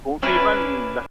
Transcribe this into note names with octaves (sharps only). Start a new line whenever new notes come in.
C#4 D4 E4 A#4 B4